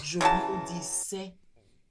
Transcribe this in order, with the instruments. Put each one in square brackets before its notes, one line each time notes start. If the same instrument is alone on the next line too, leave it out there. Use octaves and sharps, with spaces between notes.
[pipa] C#3 E3 F#3 A5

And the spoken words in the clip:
Je maudissais.